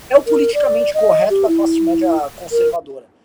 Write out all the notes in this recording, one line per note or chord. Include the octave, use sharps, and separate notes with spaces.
A#4
D5
D#5
G4
E4
A#4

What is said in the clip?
É o politicamente correto da classe média conservadora.